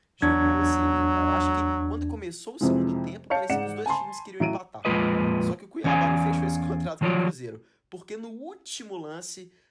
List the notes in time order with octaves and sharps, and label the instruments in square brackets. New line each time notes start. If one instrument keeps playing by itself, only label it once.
[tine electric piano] E2 D4 G#6 [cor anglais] F#3
[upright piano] F2 C3 E3 F3 G#3
C#5 F5 A5 G6 C#7
G#2 D5 F#5 C#7 E7
G#5 A5 B5 C6
A2 F#3 D7 D#7
[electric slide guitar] F2 A#2 G#3 F4 B4 D#5
E2 E3 C#4 D5 F5 G#5
D#3 F3 F#3 F4 C#5 D5